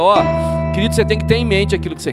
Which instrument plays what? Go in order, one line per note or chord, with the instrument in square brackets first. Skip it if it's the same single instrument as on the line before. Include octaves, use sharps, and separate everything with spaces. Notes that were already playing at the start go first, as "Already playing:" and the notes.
[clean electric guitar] D#2 E4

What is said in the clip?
Ó, querido, você tem que ter em mente aquilo que você